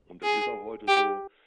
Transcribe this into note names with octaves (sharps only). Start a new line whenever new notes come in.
G#4
G4